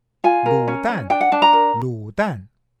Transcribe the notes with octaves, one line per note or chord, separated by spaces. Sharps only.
F4 G#5
A#4
C#4
C#4
D4 G5
F#5
D4 A5
A#5
A#4